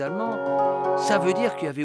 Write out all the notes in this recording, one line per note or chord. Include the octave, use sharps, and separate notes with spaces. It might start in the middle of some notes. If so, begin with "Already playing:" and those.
F#3 A#4
C#3
A#4
C#3
G#4
F#3
F#3 F#4
C#3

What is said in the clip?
Allemands, ça veut dire qu'il y avait